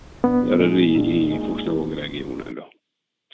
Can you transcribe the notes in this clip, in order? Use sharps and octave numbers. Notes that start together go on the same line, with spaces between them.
A#1 B3
A#2 G#3 D#4
A#1
A#2 G#3 D#4
E2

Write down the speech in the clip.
rederi i Forsnavåg-regionen.